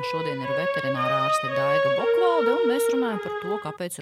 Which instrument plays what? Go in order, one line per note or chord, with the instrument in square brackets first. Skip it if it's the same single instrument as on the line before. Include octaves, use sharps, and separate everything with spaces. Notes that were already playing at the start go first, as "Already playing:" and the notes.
Already playing: [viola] B4
C#5
D#5
C#5
A#4
G#4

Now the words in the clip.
šodien ir veterinārā ārste Daiga Bokvalde, un mēs runājam par to, kāpēc